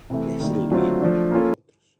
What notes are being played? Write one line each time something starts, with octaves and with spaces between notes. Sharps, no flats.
C3 E3 A3
D#3 G3 A#3
D3 F#3 A3 C4 F4
F3 A3 D4
A#3 C#4 F4 A4